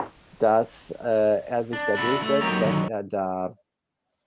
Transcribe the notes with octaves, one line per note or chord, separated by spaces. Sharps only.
D4
D4 E4 F#4
A3
F#3 A#3 D#4 G4 A#4 C#5
D3 D#3 F#3